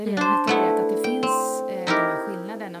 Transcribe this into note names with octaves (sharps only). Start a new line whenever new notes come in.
D4 C5
A3 B3 E4
G5
C4
D#4 E4 G4 A#4